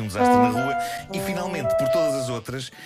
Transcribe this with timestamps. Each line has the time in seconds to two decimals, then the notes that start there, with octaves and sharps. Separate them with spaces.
0.19 B3
0.56 F5
1.10 G3
1.63 E5